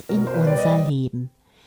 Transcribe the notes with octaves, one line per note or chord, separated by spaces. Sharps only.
B2 A#4
B2 C5
B4
G3 D5
D#5
G3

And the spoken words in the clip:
in unser Leben.